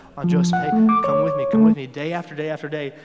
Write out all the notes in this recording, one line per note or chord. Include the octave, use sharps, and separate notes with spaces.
F3
F#5
A3
D6
C#5
A3